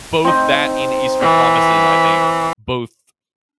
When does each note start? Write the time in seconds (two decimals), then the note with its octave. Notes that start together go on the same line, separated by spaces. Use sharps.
0.25 C4 D#4
1.21 E3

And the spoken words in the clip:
both that and Eastern Promises, I think, both